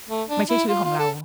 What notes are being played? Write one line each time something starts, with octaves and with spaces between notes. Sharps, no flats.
A3
D4
E4
F4
F4
A4